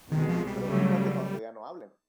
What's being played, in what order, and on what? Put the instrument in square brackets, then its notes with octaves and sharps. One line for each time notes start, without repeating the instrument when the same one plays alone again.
[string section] C2 B2 G#3 [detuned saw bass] D#3
[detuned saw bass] F3
G3
[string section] C#3 F#3 A3